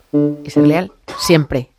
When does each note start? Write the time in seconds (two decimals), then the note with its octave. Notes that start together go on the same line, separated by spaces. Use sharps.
0.14 D3
0.56 D3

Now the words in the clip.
Y ser leal siempre.